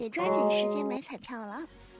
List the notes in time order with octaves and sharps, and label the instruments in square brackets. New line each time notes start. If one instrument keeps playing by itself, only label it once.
[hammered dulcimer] F#3
G#3